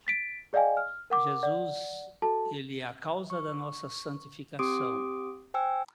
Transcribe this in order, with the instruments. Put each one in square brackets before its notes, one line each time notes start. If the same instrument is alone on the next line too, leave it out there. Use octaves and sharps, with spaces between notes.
[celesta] A6 B6 D7
G#4 D5 D#5 F5 G5 G#5
F6
A#4 F#5 D6
D5 F#5
F#4 A4 A5
[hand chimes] C#6
C4 G4 C6 D6 D#6 D7
C5 G5 G#5 E6